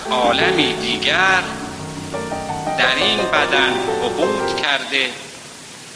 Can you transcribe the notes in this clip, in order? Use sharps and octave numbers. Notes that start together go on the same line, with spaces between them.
A3 G4
F#2 G4
D#3 F#4 A4
F#2 F#4 A4
A3
F#2
D#3
F#2
A3
F#2
D#3
F#2
A3 A#4 D5
F#2 D#5 G5
D#3 F#5 A5
F#2 D#5 G5
C4 C5 D#5
A#2 D5 F#5
F#3 C5 D#5
A#2 A#4 D5
C4 F#4
A#2 G4
F#3 F#4 A4
A#2
C4 A4 C5
A#2 G4 A#4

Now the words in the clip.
عالمی دیگر در این بدن عبود کرده